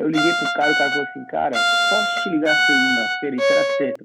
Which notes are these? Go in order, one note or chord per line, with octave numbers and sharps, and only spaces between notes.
F5
F#5
F5
F#5
C#5